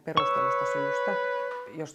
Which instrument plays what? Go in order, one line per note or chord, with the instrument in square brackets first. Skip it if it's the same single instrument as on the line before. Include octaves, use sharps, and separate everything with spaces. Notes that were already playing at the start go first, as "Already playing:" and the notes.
[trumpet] B4 [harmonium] C#5 [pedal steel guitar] C#6 E6